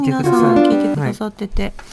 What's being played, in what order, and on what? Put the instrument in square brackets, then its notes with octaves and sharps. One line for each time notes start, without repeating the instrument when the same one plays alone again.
[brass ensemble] F4 [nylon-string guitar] F#4
[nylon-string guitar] B3
D4
G3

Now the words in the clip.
皆さん聞いてくださってて、